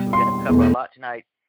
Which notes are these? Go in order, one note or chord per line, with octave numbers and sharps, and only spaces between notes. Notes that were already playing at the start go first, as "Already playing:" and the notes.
Already playing: B2 G3
C6
E2 B2 A3